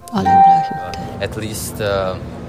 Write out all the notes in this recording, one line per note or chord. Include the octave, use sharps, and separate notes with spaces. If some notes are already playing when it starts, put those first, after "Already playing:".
Already playing: F4 C5
G5 A#5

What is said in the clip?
Alle im gleichen Hotel. At least uh,